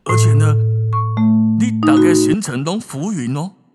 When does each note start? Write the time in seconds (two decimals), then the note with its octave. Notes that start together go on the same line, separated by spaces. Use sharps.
0.09 A2
0.93 C#6
1.17 A3
1.83 D#4
1.97 F#4